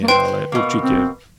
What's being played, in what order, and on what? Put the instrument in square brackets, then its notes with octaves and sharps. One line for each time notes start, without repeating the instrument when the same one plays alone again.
[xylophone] B4 G5 [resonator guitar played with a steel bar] C5
[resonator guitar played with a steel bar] B2 A#3
[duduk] C4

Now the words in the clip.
uh-huh. ale určite